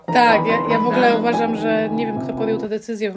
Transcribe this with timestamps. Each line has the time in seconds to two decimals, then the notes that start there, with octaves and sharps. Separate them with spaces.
0.08 F1 A#5
0.29 E2 B5
0.49 F1 C6
0.71 F1 B5
0.91 F2
1.12 F1
1.33 D#2 G#5
1.54 D#3
1.75 D#3
1.96 C#2
2.16 C3
2.37 C#2